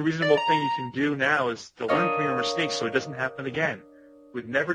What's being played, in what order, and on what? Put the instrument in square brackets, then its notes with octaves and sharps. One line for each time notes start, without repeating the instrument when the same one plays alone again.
[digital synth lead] D5
A#5
[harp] D4 A#4 C#5 D#5 F5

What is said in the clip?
reasonable thing you can do now is to learn from your mistakes so it doesn't happen again. Would never